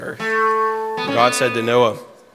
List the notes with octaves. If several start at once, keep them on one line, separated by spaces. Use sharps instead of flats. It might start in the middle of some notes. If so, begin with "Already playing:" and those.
A3
B3
C#4
B3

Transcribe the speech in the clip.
earth. And God said to Noah,